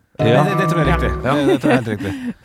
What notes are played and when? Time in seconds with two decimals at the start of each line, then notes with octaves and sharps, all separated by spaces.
0.19 D3 D#5
0.48 D#3 E3 D6
0.84 B1 E2 B2 F#4